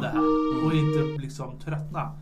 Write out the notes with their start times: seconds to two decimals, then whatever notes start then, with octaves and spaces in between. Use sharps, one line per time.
0.13 D#4 A#4 D6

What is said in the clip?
det här. Mm. Och inte liksom tröttna.